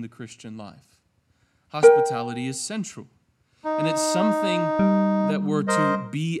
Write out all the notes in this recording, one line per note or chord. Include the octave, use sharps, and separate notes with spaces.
A#4 G5
D#4
G3
A#4 C5 D#5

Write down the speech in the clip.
the Christian life. Hospitality is central, and it's something that we're to be